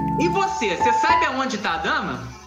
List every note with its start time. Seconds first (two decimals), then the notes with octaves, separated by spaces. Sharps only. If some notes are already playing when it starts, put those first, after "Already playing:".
Already playing: C#2 C#3 E3 A5
0.80 A5
1.10 B5